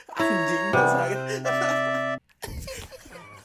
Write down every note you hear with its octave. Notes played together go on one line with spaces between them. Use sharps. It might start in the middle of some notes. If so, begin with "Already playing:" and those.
E4 C#5 A#5
C3 E3 G3 B3
C5
D5 E5